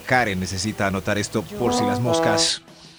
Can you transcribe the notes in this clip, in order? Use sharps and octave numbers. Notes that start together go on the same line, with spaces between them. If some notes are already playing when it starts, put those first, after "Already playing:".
B3
E3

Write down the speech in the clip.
Karen necesita anotar esto ¿Yo? por si las moscas.